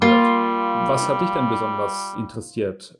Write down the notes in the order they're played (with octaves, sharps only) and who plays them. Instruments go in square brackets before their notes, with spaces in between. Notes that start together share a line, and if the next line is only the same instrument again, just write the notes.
[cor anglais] G3 [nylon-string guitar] A#3 [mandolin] F4